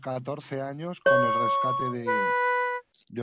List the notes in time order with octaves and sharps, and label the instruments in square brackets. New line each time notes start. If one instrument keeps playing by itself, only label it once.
[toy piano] C#5 [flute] C#6
[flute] B4